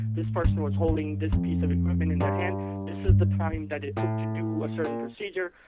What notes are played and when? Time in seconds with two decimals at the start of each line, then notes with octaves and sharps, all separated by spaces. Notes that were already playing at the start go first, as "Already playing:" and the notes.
Already playing: A2
0.44 G2
0.88 G2
1.32 F2
2.20 G2
3.08 G2
3.53 G2
3.97 A2
4.84 A#2